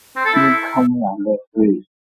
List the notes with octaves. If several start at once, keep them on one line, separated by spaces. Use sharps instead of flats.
C4
A4
E4